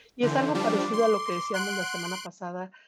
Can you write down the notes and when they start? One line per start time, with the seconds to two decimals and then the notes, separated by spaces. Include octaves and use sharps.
0.23 D3 E3 C5
0.54 F3 G3 D4 D6
0.93 C6
1.54 F#5 C6 F#6 D7